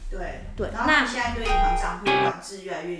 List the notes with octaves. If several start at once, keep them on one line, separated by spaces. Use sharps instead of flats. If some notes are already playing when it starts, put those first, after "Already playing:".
G#4 A#4 G5
C2 C#4 G4 G#5 B5 C#6